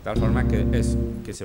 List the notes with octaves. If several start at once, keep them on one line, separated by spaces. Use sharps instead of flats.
C2 A#2